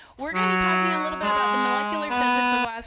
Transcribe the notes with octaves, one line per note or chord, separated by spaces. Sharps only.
F#3
G#3
B3